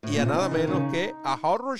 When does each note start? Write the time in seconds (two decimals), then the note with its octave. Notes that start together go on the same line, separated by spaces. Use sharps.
0.03 A2
0.14 A#2
0.24 C3
0.35 C#3 D#4
0.51 D#3
0.67 C#3